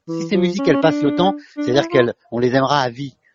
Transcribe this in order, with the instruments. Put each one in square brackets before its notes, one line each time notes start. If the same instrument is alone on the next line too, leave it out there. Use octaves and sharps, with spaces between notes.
[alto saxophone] E3
F3
C#4
C#4
D4
D4
E4
F4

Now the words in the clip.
Si ces musiques, elles passent le temps, c'est-à-dire qu'on les aimera à vie.